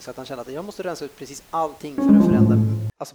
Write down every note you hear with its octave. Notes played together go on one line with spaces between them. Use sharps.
C#4
G#3
F3
A2